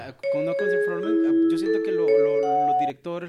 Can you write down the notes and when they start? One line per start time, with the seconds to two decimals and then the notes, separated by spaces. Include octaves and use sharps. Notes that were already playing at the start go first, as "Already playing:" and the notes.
0.23 C#5
0.59 G#4
1.03 E4
1.66 A4
2.08 C#5
2.43 F#5